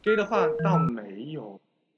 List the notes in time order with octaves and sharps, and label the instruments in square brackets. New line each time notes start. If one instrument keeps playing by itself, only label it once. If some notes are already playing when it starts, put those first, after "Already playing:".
[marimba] F6
A#4
E3
E6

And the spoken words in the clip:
gay 的话倒没有，